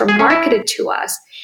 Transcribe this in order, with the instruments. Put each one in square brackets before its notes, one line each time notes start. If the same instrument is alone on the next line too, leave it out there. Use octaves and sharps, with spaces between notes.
[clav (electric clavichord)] G#4
C#4
E4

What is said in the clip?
or marketed to us